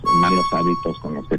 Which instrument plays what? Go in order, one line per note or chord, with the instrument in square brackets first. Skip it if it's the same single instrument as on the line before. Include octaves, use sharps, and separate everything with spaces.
[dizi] C#6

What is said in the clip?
malos hábitos con los que